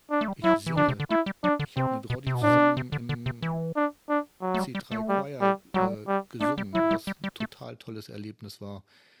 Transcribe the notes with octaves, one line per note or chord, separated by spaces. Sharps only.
D4
A3
G3
F#3 E4
E3
D3 D4
C3
D3
A3 E4
G3
F#3 D4
D3
C3 C4
B2
C3
B2
A2 D4
B2
C3
D3
D3
C3
E3
D4
D4
F#3
A3
G3
G3
A3
G3
G3
F#3 G3
G3
A3 D4
G3
F#3 E4
G3
G3
G3
A3